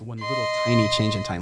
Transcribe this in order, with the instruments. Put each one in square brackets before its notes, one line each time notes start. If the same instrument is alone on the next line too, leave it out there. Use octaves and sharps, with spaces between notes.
[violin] D#5 C6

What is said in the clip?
one little tiny change in time,